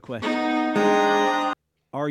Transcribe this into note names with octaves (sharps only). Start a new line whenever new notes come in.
B3 D#4
G#3 D4 C5 G5 A#5 D#6